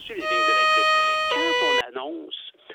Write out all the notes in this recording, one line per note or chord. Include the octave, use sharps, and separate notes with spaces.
D#5
B4